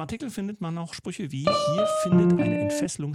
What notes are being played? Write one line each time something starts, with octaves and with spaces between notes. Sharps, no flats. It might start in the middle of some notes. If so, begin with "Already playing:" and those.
D5
D#5
F3
D4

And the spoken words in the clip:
Artikel findet man auch Sprüche wie, hier findet eine Entfesselung